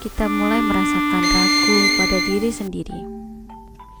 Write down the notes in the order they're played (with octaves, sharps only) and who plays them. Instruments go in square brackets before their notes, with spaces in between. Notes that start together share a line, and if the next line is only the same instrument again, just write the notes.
[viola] D4
[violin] C7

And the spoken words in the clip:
kita mulai merasakan ragu pada diri sendiri.